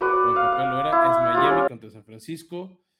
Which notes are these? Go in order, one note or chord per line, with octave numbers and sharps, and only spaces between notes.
F#4 B4 D5
F5
F5
E4
G3 F4
C#4